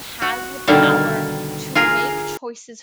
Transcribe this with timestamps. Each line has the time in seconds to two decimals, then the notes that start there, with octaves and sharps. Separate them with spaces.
0.22 F#4
0.67 B2 D3 D#3 G3 A#3 A4
1.75 F4 G#4 A#4